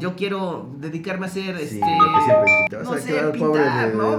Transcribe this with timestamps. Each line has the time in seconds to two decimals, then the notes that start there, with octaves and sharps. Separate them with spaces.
1.82 G#5
2.00 D#6
2.14 A5
2.30 D#5
2.47 D7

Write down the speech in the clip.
Yo quiero dedicarme a ser, Sí, este... lo que siempre dicen, te vas no a sé, quedar pintar, pobre de, ¿no?